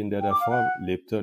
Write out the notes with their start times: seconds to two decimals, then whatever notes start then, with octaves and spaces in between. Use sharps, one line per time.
0.20 G5
0.30 D6
0.40 F5
0.50 F#5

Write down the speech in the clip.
in der davor lebte.